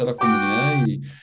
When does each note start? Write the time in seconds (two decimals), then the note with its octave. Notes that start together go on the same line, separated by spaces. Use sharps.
0.21 F#4 G5 D6